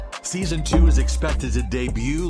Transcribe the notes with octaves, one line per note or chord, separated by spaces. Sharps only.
B1